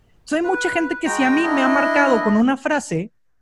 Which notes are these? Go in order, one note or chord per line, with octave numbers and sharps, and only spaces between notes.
B4
G#3 F#4 G5 A#5
D4 E4 D#5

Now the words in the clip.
Soy mucha gente que si a mí me ha marcado con una frase,